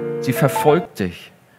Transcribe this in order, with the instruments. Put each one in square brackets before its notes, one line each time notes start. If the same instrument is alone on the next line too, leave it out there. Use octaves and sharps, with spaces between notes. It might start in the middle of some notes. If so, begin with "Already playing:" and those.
Already playing: [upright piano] D3 F3 A#3
E5
A5
F5